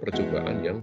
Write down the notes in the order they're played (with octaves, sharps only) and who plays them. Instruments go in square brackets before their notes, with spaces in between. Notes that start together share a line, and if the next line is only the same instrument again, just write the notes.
[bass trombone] E2 [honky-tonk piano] G#3 A3 F#4